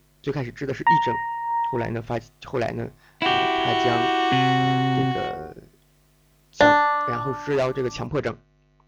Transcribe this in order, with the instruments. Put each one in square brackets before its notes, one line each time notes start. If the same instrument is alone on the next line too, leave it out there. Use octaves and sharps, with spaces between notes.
[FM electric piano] A#5
[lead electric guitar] E4 G4 [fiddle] F#4
[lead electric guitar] C3
[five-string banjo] D4